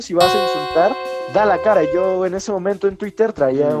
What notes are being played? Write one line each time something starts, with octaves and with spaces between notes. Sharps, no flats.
F#4 C5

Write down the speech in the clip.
Si vas a insultar, da la cara. Yo en ese momento en Twitter traía Mm.